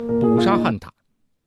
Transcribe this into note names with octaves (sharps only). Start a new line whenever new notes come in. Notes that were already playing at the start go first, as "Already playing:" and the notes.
Already playing: A#3
A#2 A#4
G#4
A#2 F4
D#4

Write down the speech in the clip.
捕杀旱獭。